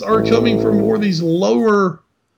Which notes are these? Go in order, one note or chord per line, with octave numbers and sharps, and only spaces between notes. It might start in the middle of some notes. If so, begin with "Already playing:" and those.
A1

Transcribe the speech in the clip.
are coming from more of these lower,